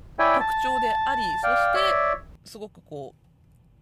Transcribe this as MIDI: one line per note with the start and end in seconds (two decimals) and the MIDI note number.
0.19 0.37 64
0.19 0.37 73
0.19 0.37 74
0.19 0.37 76
0.19 0.37 79
0.19 0.37 80
0.40 1.42 81
1.43 1.74 74
1.43 1.74 77
1.43 1.74 79
1.75 2.13 73
1.75 2.13 74
1.75 2.13 76